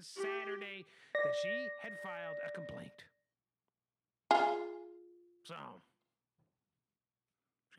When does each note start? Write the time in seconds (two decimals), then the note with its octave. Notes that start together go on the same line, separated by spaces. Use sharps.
0.17 G4
1.15 D5 A#6
4.31 F4 G#4